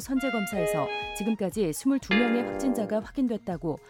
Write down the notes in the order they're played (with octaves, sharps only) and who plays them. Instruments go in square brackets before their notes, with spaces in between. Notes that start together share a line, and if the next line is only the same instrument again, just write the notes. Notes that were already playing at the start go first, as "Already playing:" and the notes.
[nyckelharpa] F5
G#4 D#5
G#5
[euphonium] G2 [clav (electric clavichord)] A#3 F4 G#4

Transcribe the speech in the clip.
선제검사에서 지금까지 22명의 확진자가 확인됐다고